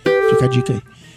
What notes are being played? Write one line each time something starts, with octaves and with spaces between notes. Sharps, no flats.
G4 B4
A4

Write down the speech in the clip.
Fica a dica aí.